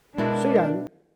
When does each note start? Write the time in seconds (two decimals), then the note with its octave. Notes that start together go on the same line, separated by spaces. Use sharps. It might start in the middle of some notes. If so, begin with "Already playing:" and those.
0.18 B2 G#3 D4 E4 F#4 A#4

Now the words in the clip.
虽然